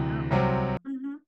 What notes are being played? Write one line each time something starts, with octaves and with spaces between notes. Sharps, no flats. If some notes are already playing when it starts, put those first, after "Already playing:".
Already playing: D2 C3 E3
C2 C3 F#3 C4